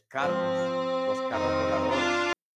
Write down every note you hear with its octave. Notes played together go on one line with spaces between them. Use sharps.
G#2 F3 C4
F2 C3 D#3 C4 D#4
D4 F4